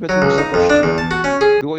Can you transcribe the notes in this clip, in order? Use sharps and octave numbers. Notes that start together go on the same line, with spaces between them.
F#3
C#2
D#4
F2
D4
E2
A5
F#4
C#4
G#4